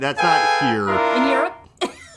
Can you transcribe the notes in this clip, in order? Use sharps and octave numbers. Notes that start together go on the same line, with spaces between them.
G#4 A4 B4 F5 G5 G#5
A#3 D4 E4 F4 A#4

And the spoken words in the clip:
that's not here In Europe,